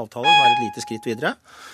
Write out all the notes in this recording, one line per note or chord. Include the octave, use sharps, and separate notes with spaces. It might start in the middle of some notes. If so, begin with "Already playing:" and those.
G#5